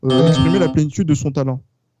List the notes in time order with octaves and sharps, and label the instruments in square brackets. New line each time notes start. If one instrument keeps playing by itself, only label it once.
[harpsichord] C3
E2
D#3
C3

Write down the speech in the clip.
exprimer la plénitude de son talent?